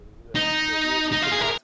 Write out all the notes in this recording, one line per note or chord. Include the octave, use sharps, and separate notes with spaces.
D#4
D#4
F4
G#4
A#4